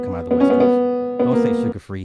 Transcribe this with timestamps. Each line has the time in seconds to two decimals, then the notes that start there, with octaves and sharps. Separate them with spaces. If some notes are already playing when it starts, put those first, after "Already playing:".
Already playing: B3
0.31 B3
0.40 C#4
0.50 B3
0.60 B3
1.19 B3
1.33 A#3